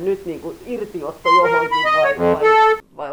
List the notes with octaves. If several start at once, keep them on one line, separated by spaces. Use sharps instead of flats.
C6
A#4
B5
D#5
C#5
F2
A4